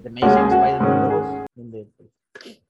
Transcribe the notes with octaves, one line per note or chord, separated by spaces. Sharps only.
D#2 C#3 G#3 C#4 F#4
G#4
F#4
G#2 D#3 G#3 C#4
G#4